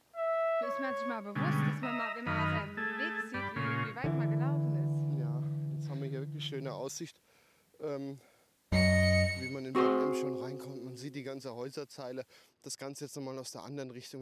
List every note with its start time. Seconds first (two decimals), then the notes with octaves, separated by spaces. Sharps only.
0.16 E5
0.63 C#5
1.35 B2 D3 G3 G#3 C#4
1.83 D#5 E5 A#5
2.26 F#2 D#3 D#5 B5 F6
2.77 A3 G#4 A4
3.34 G2 G4 D5 B5
3.56 A#2 C#3 C#4 F4
4.04 D3 E3
8.72 F#2 D#5 C#7
9.75 C4 F#4 G#4 C5